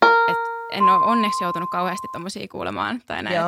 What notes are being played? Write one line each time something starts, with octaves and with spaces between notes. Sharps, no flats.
A#4
C6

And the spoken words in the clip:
että en ole onneksi joutunut kauheasti tommosia kuulemaan tai näin, Joo.